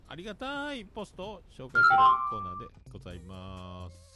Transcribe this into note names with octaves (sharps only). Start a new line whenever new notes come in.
F6
E6
G5
C6
D6